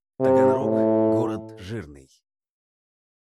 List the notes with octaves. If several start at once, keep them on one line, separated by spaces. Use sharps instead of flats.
C3
A2